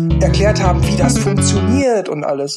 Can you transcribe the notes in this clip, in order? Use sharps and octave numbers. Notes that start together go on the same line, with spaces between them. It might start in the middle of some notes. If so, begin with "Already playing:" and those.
Already playing: E3
C#2
B2
B2
C#2
C#2
C#3 B3
C#3 A3
G3
F#2 F#3
F#2